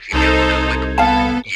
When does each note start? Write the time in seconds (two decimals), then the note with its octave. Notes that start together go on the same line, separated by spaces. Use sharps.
0.12 C2 D#4 A4 C5 G#6
0.98 B3 A4 F5 A5